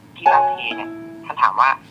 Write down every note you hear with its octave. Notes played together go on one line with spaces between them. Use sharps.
F#4 C#5 G#5 A5
E4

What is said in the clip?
ที่บ้านเพเนี่ยท่านถามว่า